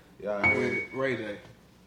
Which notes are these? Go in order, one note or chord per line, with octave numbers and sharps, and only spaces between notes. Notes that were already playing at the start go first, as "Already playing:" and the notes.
C#7